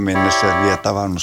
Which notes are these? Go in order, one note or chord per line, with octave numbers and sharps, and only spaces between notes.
E4 G4 C#5 D5